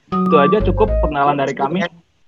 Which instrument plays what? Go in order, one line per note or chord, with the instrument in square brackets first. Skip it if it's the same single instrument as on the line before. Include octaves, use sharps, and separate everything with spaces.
[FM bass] F#3 [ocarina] D#6
[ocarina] D6
[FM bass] G1 [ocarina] C#5
[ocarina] C5
[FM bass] A1 [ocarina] D#5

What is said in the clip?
itu aja cukup perkenalan dari kami.